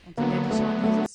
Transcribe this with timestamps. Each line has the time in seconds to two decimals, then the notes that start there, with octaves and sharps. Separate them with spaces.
0.17 D3 F#3 A#3 B3
0.51 A3
0.84 A3